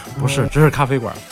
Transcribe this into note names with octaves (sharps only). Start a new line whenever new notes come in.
B2
C#3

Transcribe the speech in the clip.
不是，这是咖啡馆，